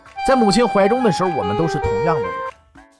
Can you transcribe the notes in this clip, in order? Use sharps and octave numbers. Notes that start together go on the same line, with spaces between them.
G5
G5
G#5
G5
G#4
G4
A#4
C5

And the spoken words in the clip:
在母亲怀中的时候，我们都是同样的人。